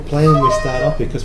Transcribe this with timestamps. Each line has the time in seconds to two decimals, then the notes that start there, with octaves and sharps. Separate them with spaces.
0.26 D#6
0.34 E5
0.41 C6
0.49 D#5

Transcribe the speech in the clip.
plan when we start off because